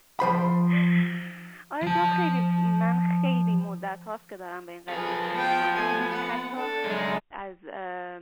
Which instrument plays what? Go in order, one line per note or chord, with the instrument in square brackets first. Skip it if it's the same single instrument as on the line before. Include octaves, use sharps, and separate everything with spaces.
[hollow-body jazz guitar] F3 C5 B5
[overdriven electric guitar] F3 A5
[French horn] F3 [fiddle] G#4 B4 [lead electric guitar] A4 F5
[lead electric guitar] B3 [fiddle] G5
[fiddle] A3 G#5
F#5
D4 A4
[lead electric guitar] C#2 F#2 [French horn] G#3